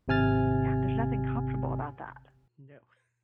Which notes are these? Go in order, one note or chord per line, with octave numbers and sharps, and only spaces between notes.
G#1 C3 G#5 F6 A6